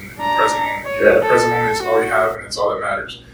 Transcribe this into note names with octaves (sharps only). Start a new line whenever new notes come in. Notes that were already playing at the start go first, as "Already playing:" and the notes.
D4 A#5
C#5
A4
F#4